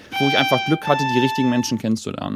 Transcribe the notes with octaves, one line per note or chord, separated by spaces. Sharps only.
G5
A5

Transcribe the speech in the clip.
wo ich einfach Glück hatte, die richtigen Menschen kennenzulernen.